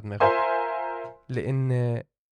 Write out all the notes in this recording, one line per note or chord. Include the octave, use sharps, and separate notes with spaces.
F4 A#4 C5 E5 G#5 C6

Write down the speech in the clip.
دماغك لأن